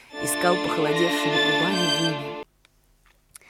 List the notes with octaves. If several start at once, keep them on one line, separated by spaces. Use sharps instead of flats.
A3 D4 F4 A6
A#6
A6
G6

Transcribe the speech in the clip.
искал похолодевшими губами вымя.